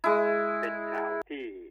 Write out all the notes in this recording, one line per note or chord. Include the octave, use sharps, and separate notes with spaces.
G#3 E4